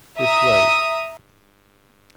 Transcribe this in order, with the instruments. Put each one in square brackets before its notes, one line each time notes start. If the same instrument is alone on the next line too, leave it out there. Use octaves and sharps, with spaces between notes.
[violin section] E5 A#5 D#6